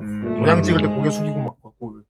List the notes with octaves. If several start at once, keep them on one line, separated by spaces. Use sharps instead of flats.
A#2 A3
G#2 G#3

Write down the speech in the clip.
음, 도장 음. 찍을 때 고개 숙이고 막 받고